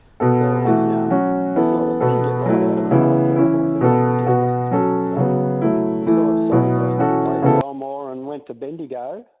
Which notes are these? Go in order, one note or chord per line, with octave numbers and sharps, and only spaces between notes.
B2 B3 A4
E3 A3 F#4
F#3 C#4 F#4
E3 B3 E4 A4
B2 B3 A4
F#3 A3 E4
C#3 E3 B3 E4
E3 C#4 E4
B2 B3 A4
B2 B3 F#4
F#3 C#4 A4
C#3 F#3 B3
F#3 A3 E4
E3 A3 E4
B2 F#3 B3 E4
E3 C#4 F#4 A4
C#3 E3 B3 E4 A4